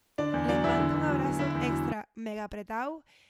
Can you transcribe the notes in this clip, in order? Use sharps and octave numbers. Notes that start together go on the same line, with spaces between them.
D3 D4 D5
E2
F#3 D4 D5
E2 E4 E5
D3
E2
F#3
E2
D3 E4 E5
E2
F#3